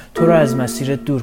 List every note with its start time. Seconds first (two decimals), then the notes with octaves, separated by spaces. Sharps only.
0.16 A3 A#3 F4 G4 A4